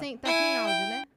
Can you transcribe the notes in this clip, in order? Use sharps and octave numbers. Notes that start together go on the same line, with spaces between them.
E4 G#5
G5